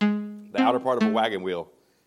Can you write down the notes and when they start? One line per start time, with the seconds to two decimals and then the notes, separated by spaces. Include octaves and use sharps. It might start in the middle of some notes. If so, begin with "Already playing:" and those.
0.01 G#3
0.58 C4
1.01 A3